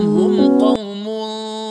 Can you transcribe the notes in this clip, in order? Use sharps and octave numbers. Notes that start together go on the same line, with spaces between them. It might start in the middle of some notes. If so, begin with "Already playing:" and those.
Already playing: G#3
F#4
B3 C#4